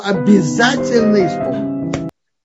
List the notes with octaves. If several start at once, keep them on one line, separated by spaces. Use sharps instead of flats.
B3 B4
D#3
D#3
G3 C5
G3 D#5
G3 F5
C#3 E5
C#4
E3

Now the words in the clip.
обязательно исполнилось.